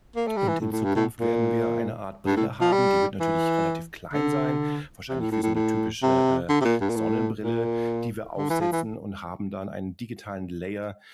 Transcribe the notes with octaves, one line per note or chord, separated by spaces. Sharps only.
A#3
A3
G3
E3
A2
A2
G2
A2
A#2
G2
A2
F3
G3
E3
D3
C3
A2
A2
A2
A2
C3
D3
C3
A#2
G2
A#2
A2
A#2
D3
E3
F3
E3